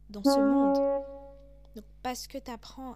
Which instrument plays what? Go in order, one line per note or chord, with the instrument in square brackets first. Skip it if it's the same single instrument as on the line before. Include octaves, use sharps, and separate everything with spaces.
[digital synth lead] C#4